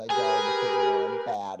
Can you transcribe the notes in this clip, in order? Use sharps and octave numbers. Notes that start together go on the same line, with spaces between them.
G4 G#4 A#4 B4 G#5